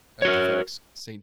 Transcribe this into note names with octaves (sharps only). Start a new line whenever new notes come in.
F#4 A#4 C#5